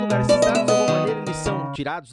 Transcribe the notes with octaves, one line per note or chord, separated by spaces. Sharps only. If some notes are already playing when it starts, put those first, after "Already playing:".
Already playing: G#3
B2
B2 D5
D#5
G#3
E5
B3 D#5
D#3
D#3
D#3
C#3